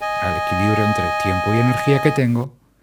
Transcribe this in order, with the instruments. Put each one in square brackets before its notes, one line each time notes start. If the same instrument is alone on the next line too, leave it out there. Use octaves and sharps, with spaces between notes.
[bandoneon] D#5 G#5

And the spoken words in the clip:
al equilibrio entre tiempo y energía que tengo